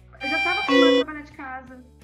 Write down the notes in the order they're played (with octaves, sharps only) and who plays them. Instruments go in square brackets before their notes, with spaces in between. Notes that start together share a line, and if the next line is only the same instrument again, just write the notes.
[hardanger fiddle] G5
[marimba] C#4 C5 [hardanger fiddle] B4